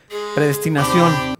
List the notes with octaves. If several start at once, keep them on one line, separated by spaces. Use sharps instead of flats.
G#3 G#4
D#2 C3 C4 D4 G4 B5 D6